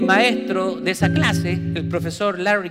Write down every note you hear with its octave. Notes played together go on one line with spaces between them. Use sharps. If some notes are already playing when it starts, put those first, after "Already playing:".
A3 B3 C#4 F#4 C5
F#2 A2 E3 C#4 G4 G6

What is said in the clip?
maestro de esa clase, el profesor Larry